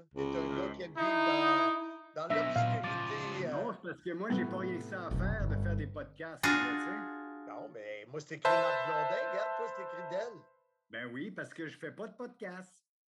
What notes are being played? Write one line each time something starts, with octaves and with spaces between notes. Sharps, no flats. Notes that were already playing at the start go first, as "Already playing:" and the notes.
C#2
D#4 E4
B2 F#3 D4 E5 A#6 B6
A#2 F5
C#2 F3 D6 A6
A2 C3 B3
F1 B1
G1
D4 F4 F#4 G#4
B4 C5 E5 A5